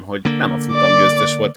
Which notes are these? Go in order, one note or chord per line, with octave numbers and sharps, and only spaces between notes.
D3 A#3
D5 D6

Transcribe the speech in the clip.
hogy nem a futam győztes volt